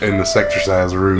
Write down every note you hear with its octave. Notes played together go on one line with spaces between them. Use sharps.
E5
D5